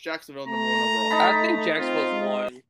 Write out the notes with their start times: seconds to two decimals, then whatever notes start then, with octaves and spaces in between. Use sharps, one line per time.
0.48 A3 A#5
1.10 D#4 A5 B5
1.79 C4 F4
2.12 G#3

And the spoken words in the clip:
Jacksonville number one overall? Pick? I think Jacksonville's one.